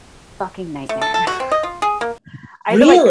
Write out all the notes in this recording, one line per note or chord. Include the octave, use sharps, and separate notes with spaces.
A3
A4
A4
F#4
C4
D#5
F4
G#4
A#3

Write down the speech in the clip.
fucking nightmare. I had to Really?